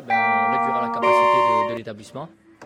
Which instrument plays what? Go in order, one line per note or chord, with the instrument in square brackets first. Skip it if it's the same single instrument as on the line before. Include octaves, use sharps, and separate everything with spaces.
[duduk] A#3 [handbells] G5 B6
[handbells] F#4 D5 D7 [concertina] A#5 C6